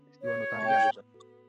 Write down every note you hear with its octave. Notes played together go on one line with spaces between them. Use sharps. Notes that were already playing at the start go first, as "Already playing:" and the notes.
C#5
G5